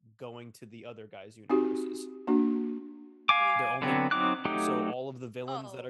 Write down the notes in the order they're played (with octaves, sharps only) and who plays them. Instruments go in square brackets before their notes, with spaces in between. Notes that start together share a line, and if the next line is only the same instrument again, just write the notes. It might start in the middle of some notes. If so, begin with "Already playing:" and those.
[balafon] C4 D#4 F#4 G4
A#3 D4 F#4
[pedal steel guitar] F5 G#5 D6
D3 F#3 B3 C4
F#3 C4 D#4 D6 F#6
F#3 A3 D#4 G4